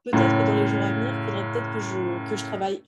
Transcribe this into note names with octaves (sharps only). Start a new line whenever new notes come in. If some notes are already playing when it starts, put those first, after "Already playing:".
F#2 A2 C#3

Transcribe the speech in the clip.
Peut-être que dans les jours à venir il faudrait peut-être que je que je travaille